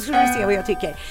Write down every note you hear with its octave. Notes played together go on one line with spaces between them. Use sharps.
B3 G5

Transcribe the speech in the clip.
ska du se vad jag tycker.